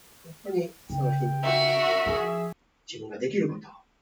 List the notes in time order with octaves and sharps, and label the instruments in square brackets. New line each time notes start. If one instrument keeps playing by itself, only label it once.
[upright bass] C#3 [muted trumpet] G5
[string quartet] F#4 A#4 [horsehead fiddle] E5
[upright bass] F3 [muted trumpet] G#4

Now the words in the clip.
本当にその日に自分ができることを